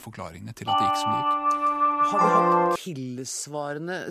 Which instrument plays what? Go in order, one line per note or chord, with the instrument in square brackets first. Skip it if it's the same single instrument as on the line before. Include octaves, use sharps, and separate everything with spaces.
[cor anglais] D4 [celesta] G5 A5 F#7
[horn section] F3 C5 [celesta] B4 G5 [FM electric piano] A5 C6